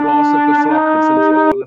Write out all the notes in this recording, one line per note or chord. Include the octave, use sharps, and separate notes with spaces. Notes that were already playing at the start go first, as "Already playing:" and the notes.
Already playing: D4
D4
D#4